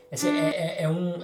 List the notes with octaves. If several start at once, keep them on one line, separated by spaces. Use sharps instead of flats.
D4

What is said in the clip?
Assim, é, é, é, um.